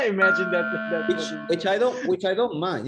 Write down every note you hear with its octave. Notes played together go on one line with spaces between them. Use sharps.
A3 F6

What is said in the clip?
I imagine that that Which, wasn't. which I don't, which I don't mind.